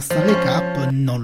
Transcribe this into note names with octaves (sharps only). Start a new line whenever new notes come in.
F3 C5
C#5
C#4
C5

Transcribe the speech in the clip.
Stanley Cup, non